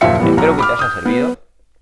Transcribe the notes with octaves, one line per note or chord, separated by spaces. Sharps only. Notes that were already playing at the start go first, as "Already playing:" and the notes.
F#1 D#2 A#2 F3 E5 C#7
A2 E3 G3 B3
B1 A#5
B5 D6 F6
D#6 G6
B3 B4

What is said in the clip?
Espero que te haya servido.